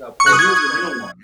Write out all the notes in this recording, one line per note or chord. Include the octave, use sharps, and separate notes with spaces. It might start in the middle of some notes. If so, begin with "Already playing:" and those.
C#6
F#6
D#6
G#6